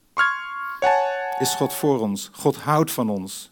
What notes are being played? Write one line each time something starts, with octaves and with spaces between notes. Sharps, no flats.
C6 C#6 F6 G#6
C#5 F#5 G#5 A5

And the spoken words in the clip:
Is God voor ons? God houdt van ons.